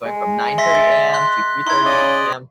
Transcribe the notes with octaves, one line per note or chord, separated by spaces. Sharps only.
G#3
E5 C6 A#6 B6
A6
C6 F#6
D#4 E4 C6 G#6
C#3 D5 D#5